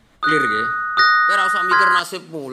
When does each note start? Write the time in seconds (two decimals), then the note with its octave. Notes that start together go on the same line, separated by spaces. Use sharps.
0.23 D#6 F#6 A#6
0.97 D#6 F#6 A#6
1.71 C6 F6 G#6 B6